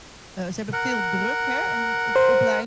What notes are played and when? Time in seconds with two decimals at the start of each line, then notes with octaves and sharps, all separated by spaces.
0.73 A#4 F#5
2.16 C5